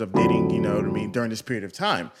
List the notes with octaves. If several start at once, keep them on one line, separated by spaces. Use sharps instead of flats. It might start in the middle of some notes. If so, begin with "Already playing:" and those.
F2 D3 E3 F#3 D4 B5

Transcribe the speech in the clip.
of dating. You know what I mean during this period of time.